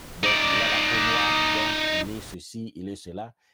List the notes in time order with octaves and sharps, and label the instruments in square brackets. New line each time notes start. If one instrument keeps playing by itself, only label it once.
[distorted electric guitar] D#4 D5